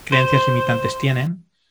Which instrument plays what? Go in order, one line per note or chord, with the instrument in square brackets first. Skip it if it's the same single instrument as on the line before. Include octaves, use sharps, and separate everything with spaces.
[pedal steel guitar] C5